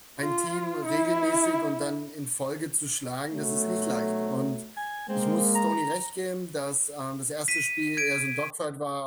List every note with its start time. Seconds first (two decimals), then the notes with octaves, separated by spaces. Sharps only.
0.20 F4
0.86 E4
3.33 B1 F#3 A3
4.77 G#5
5.09 G#3 A#3 C4
5.55 A#5
7.48 B6 D#7
7.97 G#6 D7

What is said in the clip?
ein Team regelmäßig und dann in Folge zu schlagen. Das ist nicht leicht. Und ich muss Stoney recht geben, dass äh, das erste Spiel eher so ein Dogfight war